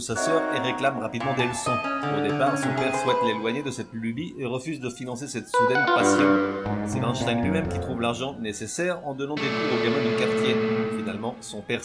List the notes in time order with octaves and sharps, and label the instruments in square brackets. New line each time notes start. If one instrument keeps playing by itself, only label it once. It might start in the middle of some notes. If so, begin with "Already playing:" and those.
[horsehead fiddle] C4 D#4 [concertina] F#4 A#4 [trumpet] C#5 [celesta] D#5 E5 F#6
[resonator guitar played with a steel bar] A#2
A5
D#5
C#4
D3
D3
C#4
C3
G#4
C5
B4
[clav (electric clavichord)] B4
F#5
F4
G2
G2
[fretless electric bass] G#2
C3
A#2
F#2
F2
[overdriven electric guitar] A#2 A3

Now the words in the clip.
sa sœur et réclame rapidement des leçons. Au départ, son père souhaite l'éloigner de cette lubie et refuse de financer cette soudaine passion. C'est Bernstein lui-même qui trouve l'argent nécessaire en donnant des cours aux gamins du quartier. Finalement, son père